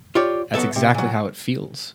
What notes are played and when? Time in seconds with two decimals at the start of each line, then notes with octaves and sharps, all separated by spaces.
0.15 F4 G4 C#5 D5
0.54 F#3 B3 A4 E5
0.75 C3
0.94 A#2 F#3